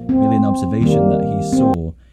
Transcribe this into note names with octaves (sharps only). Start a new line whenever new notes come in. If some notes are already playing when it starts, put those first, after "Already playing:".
Already playing: A#2 F3 A#3
C4
D#3 G3 A#3
C4